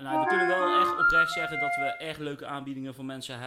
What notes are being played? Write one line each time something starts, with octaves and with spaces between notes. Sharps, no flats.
D#4 G5 A#5
F4 F#4 F#5 G#6
D4 F4 D#6
E6 F6
F5